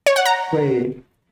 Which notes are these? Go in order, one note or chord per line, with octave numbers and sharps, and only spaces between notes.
C#5
F#5
A#5